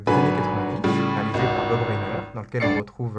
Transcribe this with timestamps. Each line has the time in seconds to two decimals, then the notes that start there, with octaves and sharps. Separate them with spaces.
0.07 G#1 D3 F#3 B4 G#5
0.84 A2 C#3 F3 G3
1.34 G#1 C#2 F#4
2.60 D2 G2 D5 A6 C7 C#7